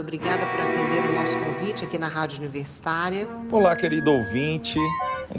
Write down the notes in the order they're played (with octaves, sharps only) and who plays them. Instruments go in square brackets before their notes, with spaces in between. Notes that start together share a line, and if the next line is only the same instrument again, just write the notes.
[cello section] B2 A#3 E4 F#4 G4 B4
[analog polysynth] A#3
[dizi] G#6
[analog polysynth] A#5 B6 C#7 [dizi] C6
[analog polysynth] C5 D5 F#5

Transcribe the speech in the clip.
obrigada por atender o nosso convite aqui na Rádio Universitária. Olá, querido ouvinte, um